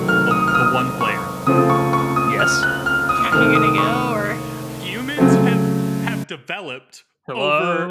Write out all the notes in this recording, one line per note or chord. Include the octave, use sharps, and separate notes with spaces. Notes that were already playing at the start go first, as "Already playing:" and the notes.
Already playing: C3 D#3 F#3 A3 C4 C#6
F6
D#6
F6
D#6
C#6
C#3 F3 A3 C4 D#6
C#6
C#6
D#6
F6
F#6
F6
D#6
C3 D#3 A3 C4 F6
D#6
C#6
C#3 F#3 A3 C4